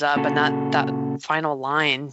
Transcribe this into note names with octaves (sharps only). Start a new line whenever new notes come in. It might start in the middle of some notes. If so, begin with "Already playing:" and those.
A#2 C#3 F#4 A4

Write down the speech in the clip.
up, and that that final line,